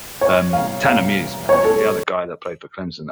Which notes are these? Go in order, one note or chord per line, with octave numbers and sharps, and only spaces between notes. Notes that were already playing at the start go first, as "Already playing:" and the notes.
C#5
F5
F5
C#5
A4